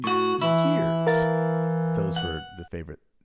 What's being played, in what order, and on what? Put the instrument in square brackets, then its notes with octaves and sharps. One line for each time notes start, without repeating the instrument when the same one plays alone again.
[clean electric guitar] A2 F#4 [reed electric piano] C#6
[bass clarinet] E3 [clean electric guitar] E4
[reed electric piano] A#4 F5 A6
[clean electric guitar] F#5